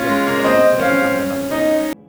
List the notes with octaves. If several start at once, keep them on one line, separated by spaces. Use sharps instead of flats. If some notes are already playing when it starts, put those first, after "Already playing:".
Already playing: C#4 F4
G#3
A#3
C4 D#5
C#4 F5
D#4 D#5